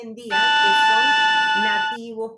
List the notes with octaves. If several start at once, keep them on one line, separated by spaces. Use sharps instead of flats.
A5 F#6